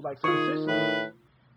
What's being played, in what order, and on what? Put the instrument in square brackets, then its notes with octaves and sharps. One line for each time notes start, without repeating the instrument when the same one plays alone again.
[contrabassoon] D#3 [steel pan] F4 C#6 [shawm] G#4
[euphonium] A2 [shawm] B4